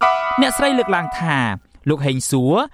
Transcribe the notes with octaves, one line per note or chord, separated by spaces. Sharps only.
E5 F#5 B5 D6 D#6 F6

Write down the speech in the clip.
អ្នកស្រីលើកឡើងថាលោកហេងសួរ